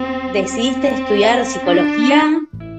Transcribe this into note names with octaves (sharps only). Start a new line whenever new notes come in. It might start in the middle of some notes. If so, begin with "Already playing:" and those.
Already playing: C4
C4
D4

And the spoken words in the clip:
decidiste estudiar psicología